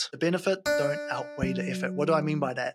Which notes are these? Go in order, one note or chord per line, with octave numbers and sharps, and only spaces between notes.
D4
F#3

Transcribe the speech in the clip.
The benefit don't outweigh the effort. What do I mean by that?